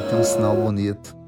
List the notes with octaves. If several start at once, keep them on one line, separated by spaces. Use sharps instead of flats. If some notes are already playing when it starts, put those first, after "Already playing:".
Already playing: G#2 F#3 A#3 C#4 D#4
F4
F#4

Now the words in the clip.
tem um sinal bonito.